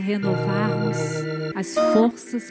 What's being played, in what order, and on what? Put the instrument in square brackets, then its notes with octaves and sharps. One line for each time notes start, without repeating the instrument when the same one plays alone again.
[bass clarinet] B2 [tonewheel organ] D#3 F6
[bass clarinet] A#3 [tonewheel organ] D#4 F4 [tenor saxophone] D#5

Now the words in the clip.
renovarmos as forças